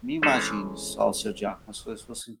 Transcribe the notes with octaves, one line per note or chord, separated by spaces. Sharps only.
E3 G#3 C4 C#4 G#4 A4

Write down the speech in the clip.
Me imagine só, seu Diácono, as coisas fossem